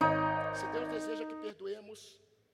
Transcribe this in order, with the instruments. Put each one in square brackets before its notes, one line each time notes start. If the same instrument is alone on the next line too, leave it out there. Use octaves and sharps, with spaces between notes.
[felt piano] G#1 C#5 D#5 [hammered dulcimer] D#4